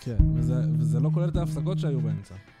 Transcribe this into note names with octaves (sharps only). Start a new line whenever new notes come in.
D#3
D#3